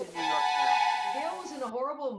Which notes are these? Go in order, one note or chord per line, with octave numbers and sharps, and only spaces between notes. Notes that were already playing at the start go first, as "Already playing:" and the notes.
F#5 G#5 A5 B5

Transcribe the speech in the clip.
in New York now. I think Gale was in a horrible